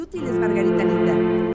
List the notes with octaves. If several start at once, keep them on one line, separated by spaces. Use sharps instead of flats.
A2 F3 A3